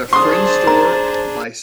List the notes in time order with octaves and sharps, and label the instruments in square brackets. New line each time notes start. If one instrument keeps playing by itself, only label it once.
[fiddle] D4 G#4 [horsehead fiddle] C5 A5 [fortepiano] C6 D#6
[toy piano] A#5